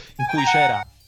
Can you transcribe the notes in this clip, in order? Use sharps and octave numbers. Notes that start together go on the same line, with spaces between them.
G#5
G5
A#5
F#5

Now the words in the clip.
in cui c'era